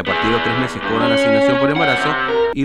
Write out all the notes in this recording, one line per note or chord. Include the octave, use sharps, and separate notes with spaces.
B3 G#4
G2
C#4
F#2 F#5
C3
A#4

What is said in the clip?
a partir de los tres meses cobran asignación por embarazo y